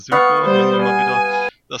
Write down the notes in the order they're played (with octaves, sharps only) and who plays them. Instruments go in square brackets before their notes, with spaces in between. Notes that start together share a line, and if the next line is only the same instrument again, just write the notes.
[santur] B3 F5 F#5 [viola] C#6
[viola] G3 C5
G#5